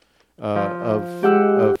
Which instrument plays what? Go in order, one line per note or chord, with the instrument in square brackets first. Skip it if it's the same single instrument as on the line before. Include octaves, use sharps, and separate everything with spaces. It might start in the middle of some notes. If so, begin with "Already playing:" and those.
[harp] F3
[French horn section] G#3 [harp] G4 F#5 E6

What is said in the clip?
uh, of, of